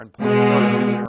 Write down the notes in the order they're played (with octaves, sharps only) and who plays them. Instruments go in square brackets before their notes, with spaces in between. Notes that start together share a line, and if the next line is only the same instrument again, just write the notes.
[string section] B2 G#3